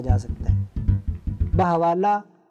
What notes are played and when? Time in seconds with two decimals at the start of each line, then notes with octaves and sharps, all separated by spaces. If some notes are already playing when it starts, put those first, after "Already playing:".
0.09 G2
0.29 F2
0.40 F2
0.48 G2
0.76 A2
0.88 G2
1.08 F2
1.27 G2
1.40 F2
1.53 G2